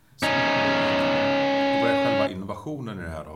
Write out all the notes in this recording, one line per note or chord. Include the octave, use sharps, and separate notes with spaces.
C#4 D#4